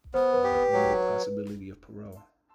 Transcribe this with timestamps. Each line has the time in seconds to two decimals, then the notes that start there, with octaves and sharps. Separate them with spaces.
0.14 B3 C5
0.33 B4
0.44 G4
0.54 B4
0.73 F#3